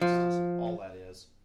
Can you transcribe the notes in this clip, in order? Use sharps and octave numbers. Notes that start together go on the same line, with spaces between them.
F3